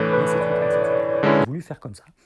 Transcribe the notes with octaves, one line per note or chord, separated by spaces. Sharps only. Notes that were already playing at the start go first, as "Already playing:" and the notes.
Already playing: A2 E3 A3 D4 A4 B4 C#5
B4
D5
D5
C#5
D3 G#3 C#4 E4